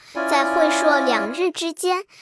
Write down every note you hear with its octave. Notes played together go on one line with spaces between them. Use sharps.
C#4 E4 F4 D5 G#5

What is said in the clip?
在晦朔两日之间，